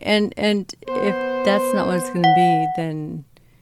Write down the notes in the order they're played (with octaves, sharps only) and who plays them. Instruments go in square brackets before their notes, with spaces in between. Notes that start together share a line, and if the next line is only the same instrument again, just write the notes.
[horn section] B3 C5
[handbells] F#5